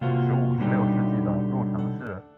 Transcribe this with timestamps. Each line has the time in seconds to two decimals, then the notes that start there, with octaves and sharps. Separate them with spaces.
0.01 C3 A#3 F4 F#4
0.58 B2 D3 F#3 G3 D#4 G4